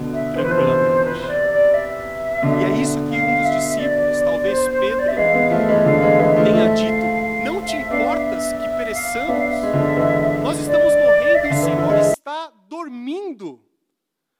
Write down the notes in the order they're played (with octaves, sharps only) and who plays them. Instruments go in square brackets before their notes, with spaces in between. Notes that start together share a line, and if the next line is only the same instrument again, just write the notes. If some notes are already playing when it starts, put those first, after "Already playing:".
Already playing: [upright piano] B2 D3
[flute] E5
[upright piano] E3 [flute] C5
[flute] B4
[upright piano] F3 [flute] C5
[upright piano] C3 E3
[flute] B4
C5
D5
D5
E5
[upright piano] B2 D3
[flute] F5
E5
D5
C5
C5
D5
E5
[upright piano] E3 G#3 [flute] F5
[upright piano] G#3 B3
[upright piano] F3 A3 [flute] E5
[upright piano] E3 G#3
[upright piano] D3 F3 [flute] F5
[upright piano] E3 G#3
[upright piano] E3 G#3 [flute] E5
[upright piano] F3 A3
[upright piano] F3 A3 [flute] E5
[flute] F5
F5
F5
E5
[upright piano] B3 D4 [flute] F5
[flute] F5
E5
E5
E5
F5
[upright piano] B3 D4 [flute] E5
[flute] F5
E5
[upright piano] G#3
D3 F3
E3 G#3
[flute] D5
E5
F5
[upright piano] D3 [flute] E5
[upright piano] E3
[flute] E5
[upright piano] F3
G#3